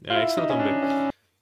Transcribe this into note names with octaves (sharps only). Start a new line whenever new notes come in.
F4
E4
D#4
C#4
D4
C#4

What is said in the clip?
Eh, Jak jste na tom vy?